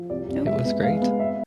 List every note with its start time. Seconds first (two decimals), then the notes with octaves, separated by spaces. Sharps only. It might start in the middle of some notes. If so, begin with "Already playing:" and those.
Already playing: F3
0.10 C2 D5
0.28 C2
0.47 G#3 E5
0.65 B3
0.83 G#3 F5
1.02 B3
1.20 E5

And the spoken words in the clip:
Nope. It was great.